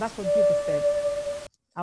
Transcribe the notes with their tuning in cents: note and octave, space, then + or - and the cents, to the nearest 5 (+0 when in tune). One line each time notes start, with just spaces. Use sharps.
D5 -10